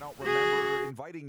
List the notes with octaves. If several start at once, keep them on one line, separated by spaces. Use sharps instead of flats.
F#4 G#4